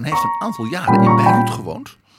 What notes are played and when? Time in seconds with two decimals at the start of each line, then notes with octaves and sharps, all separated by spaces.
0.12 A#5 C#6
0.87 A#2 G3 A#3 C#4 G5 B5
1.07 A#5 C#6
1.26 G5 B5